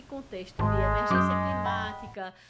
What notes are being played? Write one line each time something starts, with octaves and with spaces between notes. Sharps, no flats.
G#1 G#3 A5 C6
F#2 D6 D#6 G6
F#5 G5 B5